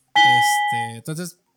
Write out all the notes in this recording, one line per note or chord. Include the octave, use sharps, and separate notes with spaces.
G#5 B6 G7